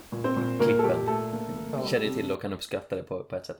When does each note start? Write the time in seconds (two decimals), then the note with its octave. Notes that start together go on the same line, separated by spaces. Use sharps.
0.12 A#2
0.24 C4 C5
0.36 A#2
0.59 A#2 A#3 A#4
0.79 A4
0.84 A#2 G4
1.08 A3 A4
1.33 A#3
1.56 A#3
1.80 G3
2.05 C3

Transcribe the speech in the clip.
klippen Ja. känner ju till och kan uppskatta det på, på ett sätt.